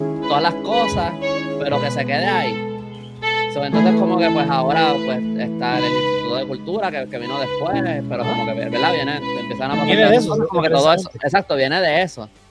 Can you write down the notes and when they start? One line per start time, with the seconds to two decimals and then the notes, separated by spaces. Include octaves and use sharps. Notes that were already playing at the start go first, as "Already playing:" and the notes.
Already playing: D#3 G#3 C#4 E4 G#4
0.22 B4
0.72 B4
1.22 C#5
1.72 B2 G#3 B3 B4
2.23 A4
3.22 A4
3.73 E3 A3 E4 G#4 B4
4.23 A4
4.73 B4
5.72 C#3 G#3 D#4 B4
7.22 B4
7.72 B2 G#3 C#4 E4
8.23 A4
8.73 B4
9.22 B4
9.72 E3 A3 D#4 A4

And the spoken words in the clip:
todas las cosas, pero que se quede ahí entonces como que pues ahora pues está el Instituto de Cultura que, vino después, pero como que, ¿verdad? Viene, empiezan a pasar viene eso, como que todo eso, exacto, viene de eso.